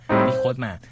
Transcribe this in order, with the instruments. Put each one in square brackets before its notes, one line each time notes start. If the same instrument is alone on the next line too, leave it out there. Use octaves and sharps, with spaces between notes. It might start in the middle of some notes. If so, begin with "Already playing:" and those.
[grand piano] A2 G3 C4 D#4 [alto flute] C5